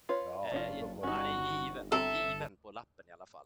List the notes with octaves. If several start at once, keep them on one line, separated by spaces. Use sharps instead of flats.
F4 B4 C#5
F#1 C#4 D4 F4
G1 C#4 D#4 F#4
C4 A4 E5 A#5